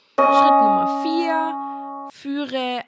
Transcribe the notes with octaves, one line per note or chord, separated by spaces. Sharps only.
C#4 D#5